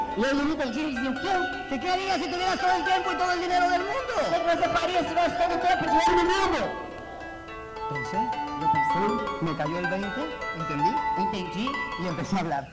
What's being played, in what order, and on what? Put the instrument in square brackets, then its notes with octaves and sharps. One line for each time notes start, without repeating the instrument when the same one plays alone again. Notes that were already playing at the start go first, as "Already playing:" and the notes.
Already playing: [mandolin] F#4 A5
C#4
C#4
F#4
C#4 G5
F#5
C#4
F#5
G4 G5
C#4
B3
A4
G5
B3 A5
G5
B3
E5
A3
D4
A3 E5
D5
A3
E5
F#4 D5
C#5
A4 D5
F#4 B4
A5
F#4 F#5
A5
E4 B4
F#5
G5
A4
A5
A4 B5
A5
E4
C#6
E4
E4
E4
A3
A4 C#6
B5
F#4
A5
D4 F#5
D5
A4 A5
B5
C#4 C#6
D6
C#4
C#6
C#4 C#6
B5
C#4
G5
A3 F#5
B4
A3
E5
D4 E5
A5
A3
B5
A4
C#4
C#6
A4 B5
C#6
C#4
D6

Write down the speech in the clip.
E eu não entendi, e dizia, o quê? ¿Que harías si tuvieras todo el tiempo y todo el dinero del O mundo? que que você faria se tivesse todo o tempo e dinheiro do mundo? Pensé, Yo pensé, me cayó el 20 ¿Entendí? Entendí. Y empecé a hablar.